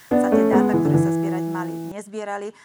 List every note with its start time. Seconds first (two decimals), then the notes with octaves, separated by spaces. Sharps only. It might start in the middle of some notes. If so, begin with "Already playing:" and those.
0.11 B3 D4
0.32 A3 C#4
0.53 G#3 B3
0.73 E3
0.85 D3
0.94 E3